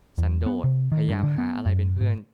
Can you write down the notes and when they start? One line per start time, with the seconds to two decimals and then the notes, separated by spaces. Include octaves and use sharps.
0.18 E2
0.46 B3
0.64 C3
0.92 D#3
1.09 G2
1.23 D3
1.38 B3
1.66 F#2
2.01 G#2